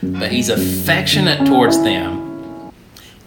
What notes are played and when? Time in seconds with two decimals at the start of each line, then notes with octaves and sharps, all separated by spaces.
0.03 F#2
0.30 G#3
0.57 F#2
0.85 D3
1.13 D3
1.40 C#4
1.68 E4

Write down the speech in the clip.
but he's affectionate towards them